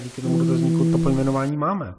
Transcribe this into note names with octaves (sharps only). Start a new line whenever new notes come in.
E3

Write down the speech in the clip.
díky tomu dotazníku to pojmenování máme.